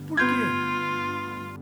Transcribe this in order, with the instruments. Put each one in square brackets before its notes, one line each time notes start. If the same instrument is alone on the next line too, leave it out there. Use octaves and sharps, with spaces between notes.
[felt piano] B3 G6 G#6 [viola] F4